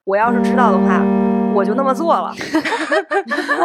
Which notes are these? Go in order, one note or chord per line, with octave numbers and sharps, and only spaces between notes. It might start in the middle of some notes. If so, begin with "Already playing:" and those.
G3 A#3